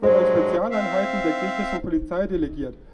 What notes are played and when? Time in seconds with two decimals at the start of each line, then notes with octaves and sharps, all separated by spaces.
0.03 G2 F#3 G#3 C5
0.71 C4 E5 F5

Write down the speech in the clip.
wird an Spezialeinheiten der griechischen Polizei delegiert,